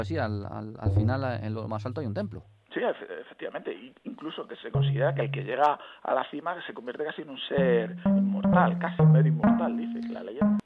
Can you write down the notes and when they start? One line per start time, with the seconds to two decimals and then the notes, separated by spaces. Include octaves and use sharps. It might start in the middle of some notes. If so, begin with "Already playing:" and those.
Already playing: G2
0.86 G2
0.96 G#2
4.75 C#3
7.58 F3
8.06 G3
8.44 G3
8.53 F3
8.99 D#3
9.43 G#3
9.47 A#3
10.41 G#3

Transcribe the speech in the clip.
así, al, al, al final en lo más alto hay un templo. Sí, efectivamente. Incluso que se considera que el que llega a la cima se convierte casi en un ser inmortal, casi medio inmortal, dice la leyenda.